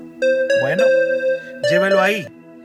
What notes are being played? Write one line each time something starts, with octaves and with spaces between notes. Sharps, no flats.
C5
C#5
C5
D5
D5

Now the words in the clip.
Bueno, llévelo ahí.